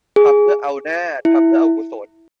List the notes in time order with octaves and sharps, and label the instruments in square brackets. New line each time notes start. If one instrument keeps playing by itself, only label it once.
[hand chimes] G#4
E4